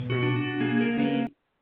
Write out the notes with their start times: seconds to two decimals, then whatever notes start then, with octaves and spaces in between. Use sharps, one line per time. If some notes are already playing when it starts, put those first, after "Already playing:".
Already playing: B2
0.10 F#4
0.23 D4
0.36 F#4
0.60 A#3 G#4
0.81 A#4
0.99 A#3 B4